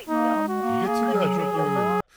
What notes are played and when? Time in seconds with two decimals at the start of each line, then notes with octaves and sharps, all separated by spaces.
0.09 A#3 D#4
0.35 G#3
0.48 F#4
0.61 A#3
0.86 A#3 G#4
1.12 F#3
1.38 F#3
1.52 E3
1.65 F#3